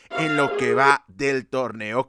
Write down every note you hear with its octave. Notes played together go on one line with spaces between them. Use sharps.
F5
G#4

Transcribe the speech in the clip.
en lo que va del torneo.